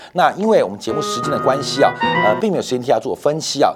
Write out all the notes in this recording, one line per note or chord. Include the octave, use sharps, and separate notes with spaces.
G#3 D#5
D#1 B2 F6
B4
E3 B3 C5 A#5
B2 F3 C5 B5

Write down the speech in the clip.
那因为我们节目时间的关系啊，呃，并没有时间替他做分析啊。